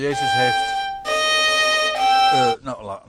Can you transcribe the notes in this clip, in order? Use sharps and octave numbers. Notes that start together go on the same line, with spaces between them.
G5
D#5
G5 E6